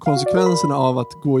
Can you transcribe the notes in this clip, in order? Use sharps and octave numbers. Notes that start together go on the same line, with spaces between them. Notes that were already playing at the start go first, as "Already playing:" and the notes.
F5
F#4
D5
A#4
B5